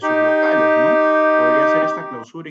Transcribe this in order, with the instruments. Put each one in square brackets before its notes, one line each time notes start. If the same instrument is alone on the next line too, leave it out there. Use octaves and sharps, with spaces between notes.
[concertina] D#4 G4